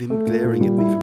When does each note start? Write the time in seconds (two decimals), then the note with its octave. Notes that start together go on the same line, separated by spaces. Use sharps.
0.10 A3
0.26 A#2
0.43 A#2
0.61 G3
0.78 E4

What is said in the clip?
him glaring at me from